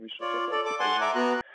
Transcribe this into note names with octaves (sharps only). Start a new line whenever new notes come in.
F4 C#5 D5
A4 D5
A4 D6
F#5 G#5 A5 C6
E5 A#5 D6
B3 F#4 A#5 F#6